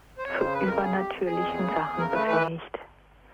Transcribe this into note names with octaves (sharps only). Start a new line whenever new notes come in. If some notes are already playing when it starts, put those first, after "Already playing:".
C5
F2 C#5
C#3 C5
F2 B4
C#3 A#4
F2 G#4
F2 G4
F2
F2 G#4
E2
C#3
E2
E2
C#3 A#4
A3 B4
E3 B4